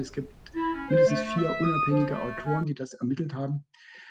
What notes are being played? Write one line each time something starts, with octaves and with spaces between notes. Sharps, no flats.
E4
C#4
C5
A3
E5
D#6
F3
A3
C#4